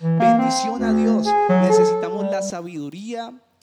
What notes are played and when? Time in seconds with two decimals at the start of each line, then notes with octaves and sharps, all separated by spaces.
0.02 E3
0.20 A#3
0.38 C4
0.76 D2
1.26 G#4
1.49 F#3
1.69 A4
2.17 G3